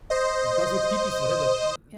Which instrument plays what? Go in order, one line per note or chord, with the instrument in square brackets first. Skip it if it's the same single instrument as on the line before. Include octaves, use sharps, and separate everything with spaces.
[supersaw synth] C5 D#5